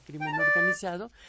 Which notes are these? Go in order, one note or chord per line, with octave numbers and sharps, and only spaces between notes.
G5
A#5
A5
D5